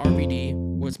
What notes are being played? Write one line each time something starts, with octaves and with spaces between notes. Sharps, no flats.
F2